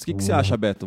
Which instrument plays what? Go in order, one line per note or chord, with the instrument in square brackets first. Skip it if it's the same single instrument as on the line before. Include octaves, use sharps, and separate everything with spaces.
[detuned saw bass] G2